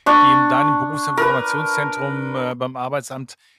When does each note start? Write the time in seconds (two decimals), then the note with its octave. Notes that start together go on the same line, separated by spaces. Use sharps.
0.06 D4 C#6
1.17 A#4 B4